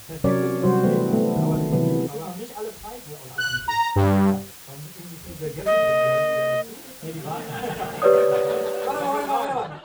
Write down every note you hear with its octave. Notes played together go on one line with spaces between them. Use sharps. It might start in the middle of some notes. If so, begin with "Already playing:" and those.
C3 F#3 C#4 A#4 C#5 D5
C3 F#3 G3 F#4 C5
E3 F#3 A3 B3 C4
A3 B3
D#3
C3 E3 F#3 B3
F#6
A#5
G2
D#5
G4 B4 C#5 D5 D#6